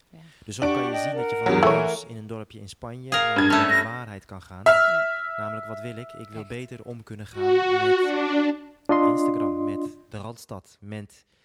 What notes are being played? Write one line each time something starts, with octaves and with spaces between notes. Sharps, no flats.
D4 G4 F#5 C#6 D7
D#5 G5
A#4 F#5
E2 G2 F#3
E3 A3 C#5
G#4 A#4 F5
G2 G#6
A3 C#4 A5
A#6
E5 F6
F#4
D4
D4 F4 D#5 C6